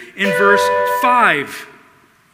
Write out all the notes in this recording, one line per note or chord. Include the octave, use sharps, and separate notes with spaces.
B4 D5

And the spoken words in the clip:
in verse 5.